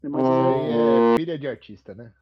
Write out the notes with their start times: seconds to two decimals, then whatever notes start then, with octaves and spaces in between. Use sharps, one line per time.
0.14 C3
0.65 A#2